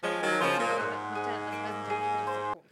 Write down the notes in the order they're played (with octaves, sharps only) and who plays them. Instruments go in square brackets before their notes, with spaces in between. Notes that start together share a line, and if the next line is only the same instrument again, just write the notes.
[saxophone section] F3 G#3 [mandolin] C#4
[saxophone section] D#3 F#3
[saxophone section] C#3 F3 [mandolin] C5
[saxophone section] A#2
[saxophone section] G#2 [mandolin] F#5
[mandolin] G#4
A#3
G#4
C5